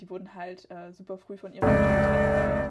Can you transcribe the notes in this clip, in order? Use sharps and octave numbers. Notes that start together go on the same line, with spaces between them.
F1 C#2 D5